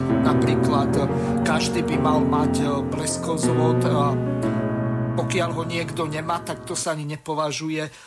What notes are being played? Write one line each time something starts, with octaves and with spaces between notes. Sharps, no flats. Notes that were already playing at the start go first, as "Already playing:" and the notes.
Already playing: F1 C3
D#2 A2
B2 D#3
D#2 C3
G3
F1
C#3 F#3
A#3
D#2
F#3
A#3
A#3
F2 C3
F2
D3
F2
F2
D3
D#4
F3
A#3
B2 F3
D#4
F3
C#2
G#3
C#4
A2 C#4
G#3
B2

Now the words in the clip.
Napríklad každý by mal mať bleskozvod, pokiaľ ho niekto nemá, tak to sa ani nepovažuje